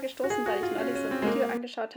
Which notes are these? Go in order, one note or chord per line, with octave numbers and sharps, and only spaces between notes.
F#4
G#4
F#4
F4
C#4
C#4
C4
G#3
A#3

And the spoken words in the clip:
gestoßen, weil ich neulich so ein Video angeschaut